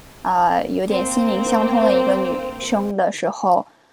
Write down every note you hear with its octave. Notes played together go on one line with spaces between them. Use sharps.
A#3 C4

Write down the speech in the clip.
呃，有点心灵相通的一个女生的时候，